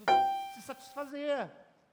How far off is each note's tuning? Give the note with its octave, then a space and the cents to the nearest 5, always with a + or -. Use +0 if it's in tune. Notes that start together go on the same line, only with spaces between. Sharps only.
G5 +0